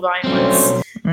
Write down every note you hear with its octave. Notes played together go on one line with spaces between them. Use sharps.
D2 B2 F#3 G3 C4 C#4 C5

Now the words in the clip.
violence mm-hmm.